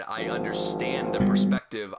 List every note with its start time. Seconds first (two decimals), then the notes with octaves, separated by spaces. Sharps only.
0.17 G#1 F3
1.20 G3 G#3 B3